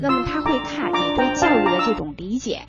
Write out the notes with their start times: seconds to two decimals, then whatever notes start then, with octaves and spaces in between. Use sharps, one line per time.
0.09 F4 C6 E6
0.28 D4
0.46 A4 A#5 D6
0.64 D4
0.83 F4
0.93 A#5 D6
1.00 D4
1.18 C5 G5 A#5
1.37 D4
1.42 F5 A5
1.54 F4
1.66 A#5 D6
1.73 D4
1.79 E6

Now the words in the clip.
那么他会看你对教育的这种理解。